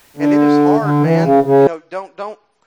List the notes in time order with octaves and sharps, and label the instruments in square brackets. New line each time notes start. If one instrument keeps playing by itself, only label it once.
[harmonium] D3
D3
E3
C#3
C#3